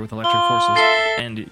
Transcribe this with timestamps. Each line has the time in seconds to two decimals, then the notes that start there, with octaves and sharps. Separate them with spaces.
0.24 F4 G7
0.76 A4 E5 A6 C7 G7